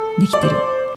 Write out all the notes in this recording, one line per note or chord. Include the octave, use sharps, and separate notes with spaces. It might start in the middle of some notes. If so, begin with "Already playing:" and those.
Already playing: A4
D5
C5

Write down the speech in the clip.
できてる